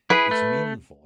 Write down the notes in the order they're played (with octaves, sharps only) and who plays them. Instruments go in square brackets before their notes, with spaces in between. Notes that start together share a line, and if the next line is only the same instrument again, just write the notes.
[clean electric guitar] E4 G#4 [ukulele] B4
[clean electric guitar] A3